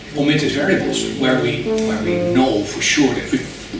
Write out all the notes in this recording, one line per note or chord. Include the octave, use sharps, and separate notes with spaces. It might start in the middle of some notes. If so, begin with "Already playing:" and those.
D3
A1
A1
D3
A3
F3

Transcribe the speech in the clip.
omitted variables where we, where we know for sure that we,